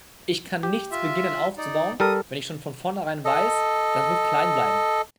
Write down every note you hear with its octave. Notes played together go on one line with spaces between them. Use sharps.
G4
F4 E5
D#4 D5
G3 A4 A#4 D#6
A4 D#5